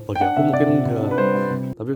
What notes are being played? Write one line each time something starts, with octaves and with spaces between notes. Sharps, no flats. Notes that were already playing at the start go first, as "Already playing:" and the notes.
G5
D4 F#5
C3 E5
C3 D5
C3
C3
D4
B4
G3 C5
G3
C3